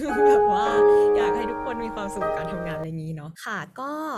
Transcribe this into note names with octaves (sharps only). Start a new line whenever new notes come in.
G#4 F#5 G#5
G#2 C#5 D6
A#4 G5
G4 D#5